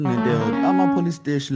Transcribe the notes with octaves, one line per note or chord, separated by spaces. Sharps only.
F#3
A3
D3
A#3
C#4